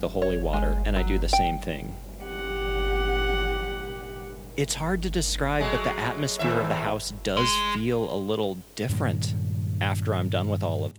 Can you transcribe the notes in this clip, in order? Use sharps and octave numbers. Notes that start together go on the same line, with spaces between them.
C#5
G#3
F#3
G5
G4 F#5
F#3 G#3 A3
D#2 A2 E5
G#3
G2 A#2 D#3 F#3